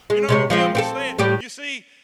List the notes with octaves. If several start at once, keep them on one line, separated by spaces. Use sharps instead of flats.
G#3
C3 G#3 C#4
F3 G#3 C4
C4 G4 A4
A2 G3 G4